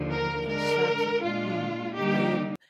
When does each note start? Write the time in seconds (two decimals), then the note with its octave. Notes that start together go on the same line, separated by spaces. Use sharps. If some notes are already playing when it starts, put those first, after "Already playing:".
Already playing: D#2 D3 F3
0.10 A#4
0.47 D3 G#3 D4 A#4
1.20 A#2 G#3 D4 F4
1.94 D3 G3 A#3 D#4 G4